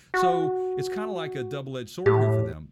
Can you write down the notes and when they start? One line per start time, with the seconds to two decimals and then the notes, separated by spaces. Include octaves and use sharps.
0.14 F#4
2.06 A2 G4